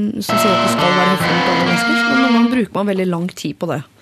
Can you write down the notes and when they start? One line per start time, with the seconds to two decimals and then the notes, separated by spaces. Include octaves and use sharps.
0.29 A#2 E5
0.78 D3
1.20 F2 B3
1.66 A#3